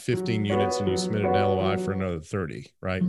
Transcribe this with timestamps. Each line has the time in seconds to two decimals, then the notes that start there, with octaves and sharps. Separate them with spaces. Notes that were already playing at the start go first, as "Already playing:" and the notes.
0.13 F#3
0.50 B3 F#4 C#5
0.87 F#3
1.24 B3 F#4 C#5
1.60 F#3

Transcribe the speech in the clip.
15 units and you submitted an loi for another 30 right mm-hmm.